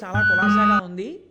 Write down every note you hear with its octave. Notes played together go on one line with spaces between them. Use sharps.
G#2 F#6
G#3 D#6